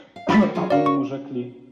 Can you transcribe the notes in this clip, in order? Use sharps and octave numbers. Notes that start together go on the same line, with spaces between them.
F5
B5 A6 B6
D#3
F#3 F4 G#4
F#4 A#4 C#5 D5 F5
C#6